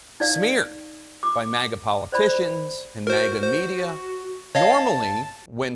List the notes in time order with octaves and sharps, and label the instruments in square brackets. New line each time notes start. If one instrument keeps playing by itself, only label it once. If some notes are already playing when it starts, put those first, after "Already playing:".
[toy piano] D#4 D5 F5
D6
C5 D5 B5
[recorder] F#4 [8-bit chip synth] A#4 C5
[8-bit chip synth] C5
[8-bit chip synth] C#5 D#5 F5 [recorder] A5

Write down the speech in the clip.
smeared by MAGA politicians and MAGA media. Normally, when